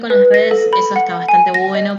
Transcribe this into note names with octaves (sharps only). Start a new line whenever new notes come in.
B4
A#6
A4
B5
F#5
G#5
A#6
D#5